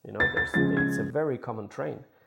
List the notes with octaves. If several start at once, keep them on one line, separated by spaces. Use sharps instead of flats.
A6
A6
C#3 F3 G#3 A6
G#6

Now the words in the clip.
You know, there's it's a very common train.